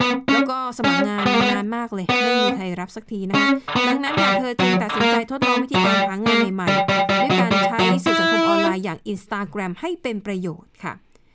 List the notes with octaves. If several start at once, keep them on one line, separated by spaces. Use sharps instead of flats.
B3
C#4
C#4
B3
A#3
B3
B3
C#4
B3
G3
F#3
A#3
B3
F#3
G3
A#3
G3
G3
G3
F#3
G3
F#3
E4